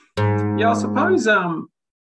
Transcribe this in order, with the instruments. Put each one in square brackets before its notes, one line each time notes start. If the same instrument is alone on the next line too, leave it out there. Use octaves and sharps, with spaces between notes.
[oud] G#2